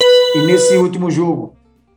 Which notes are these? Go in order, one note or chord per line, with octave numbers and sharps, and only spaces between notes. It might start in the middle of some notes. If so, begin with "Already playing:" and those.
B4